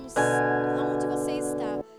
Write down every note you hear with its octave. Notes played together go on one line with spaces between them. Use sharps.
B2 D3 G#5